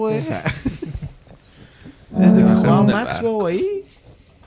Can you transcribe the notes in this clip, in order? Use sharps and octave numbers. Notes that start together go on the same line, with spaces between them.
F#3 A3
C#3 G#3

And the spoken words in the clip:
güey. Desde Se que jugaba del Maxwell ahí.